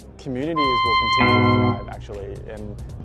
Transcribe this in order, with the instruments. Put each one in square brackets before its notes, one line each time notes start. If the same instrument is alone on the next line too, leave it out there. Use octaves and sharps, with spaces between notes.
[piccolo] C6
[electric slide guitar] G#2 B2